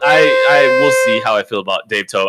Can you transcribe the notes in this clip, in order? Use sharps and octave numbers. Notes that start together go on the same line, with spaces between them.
C5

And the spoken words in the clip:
I I will see how I feel about Dave Toub.